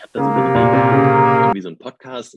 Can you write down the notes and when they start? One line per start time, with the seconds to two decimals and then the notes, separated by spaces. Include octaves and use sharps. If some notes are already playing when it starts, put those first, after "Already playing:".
0.17 C#3 A#3
0.36 C3
0.55 A#2
0.73 C3
0.92 C#3